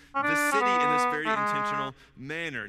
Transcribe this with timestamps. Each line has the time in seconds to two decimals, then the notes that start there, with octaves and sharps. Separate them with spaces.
0.15 C#4
0.23 D4
0.52 C#4
0.61 B3
1.26 A3
1.36 G#3